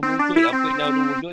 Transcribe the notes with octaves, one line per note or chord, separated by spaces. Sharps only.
C4
D4
E4
C4